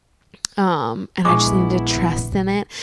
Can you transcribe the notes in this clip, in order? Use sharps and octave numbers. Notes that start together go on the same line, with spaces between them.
A#1 G#3 B3 D4 E4 C#6 D6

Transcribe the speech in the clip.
Um, and I just needed to trust in it.